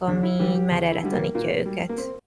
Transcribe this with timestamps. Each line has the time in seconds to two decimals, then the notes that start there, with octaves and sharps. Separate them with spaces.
0.07 E2 D4
0.23 E4
0.39 E3 G3 G4
0.55 G4
0.71 E2
0.92 E4
1.03 D3 G3
1.13 A#3
1.35 A#2 A#3
1.66 G3
1.89 A#3
1.98 C4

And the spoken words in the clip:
ami már erre tanítja őket.